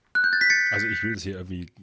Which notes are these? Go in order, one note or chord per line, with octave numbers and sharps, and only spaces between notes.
F#6
G6
A6
B6
A6 C#7